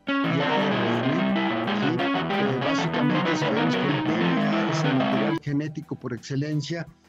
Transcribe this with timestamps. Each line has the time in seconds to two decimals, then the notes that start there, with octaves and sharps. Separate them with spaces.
0.09 C#4
0.24 E3
0.40 C4 A4
0.50 A#4
0.56 G3 A4
0.71 E4 G#4
0.87 A#2
1.03 C4
1.19 G3
1.35 E4
1.50 A#2
1.67 G#3 G4
1.82 B2 F#4
1.99 C#4 F4
2.14 E2 F#4
2.30 G#3 G4
2.46 B2
2.61 C#4 G#4
2.78 E2 A4
2.94 B3 A4
3.09 F#3
3.15 C5
3.25 D#4 B4
3.41 A2 B4
3.57 B3 A#4
3.73 F#3 A#4
3.89 D#4 G#4
4.05 A2
4.21 C4 A4
4.37 G#3
4.53 E4
4.68 D#3
4.84 C4 B4
5.00 G#3 E5
5.17 E4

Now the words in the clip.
y ARN, ¿sí? Eh, básicamente sabemos que el DNA es el material genético por excelencia